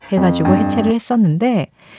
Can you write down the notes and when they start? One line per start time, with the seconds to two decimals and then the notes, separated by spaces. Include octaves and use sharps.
0.17 F2
0.45 G2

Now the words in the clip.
해가지고 해체를 했었는데